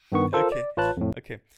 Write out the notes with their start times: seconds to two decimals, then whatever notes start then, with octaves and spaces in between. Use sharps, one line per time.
0.12 G2 D#3 B3 C#6
0.33 F4 A4 A#4 C5
0.52 D5
0.77 A1 F4 B4 C#5 A5 F#6
0.97 F2 A2